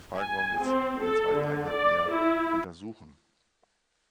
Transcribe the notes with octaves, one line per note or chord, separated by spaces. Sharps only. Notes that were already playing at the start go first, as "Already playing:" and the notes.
G#5
C4
A4
D3
D5
E4